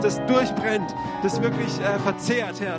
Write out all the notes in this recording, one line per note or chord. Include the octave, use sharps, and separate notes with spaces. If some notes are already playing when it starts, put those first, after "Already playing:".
Already playing: C#3 G#3 C#4 C#5
D#5
F5
G5
G5
A#5
A#5
G#5
C3 D#3 G#3 A#4
G#4
G4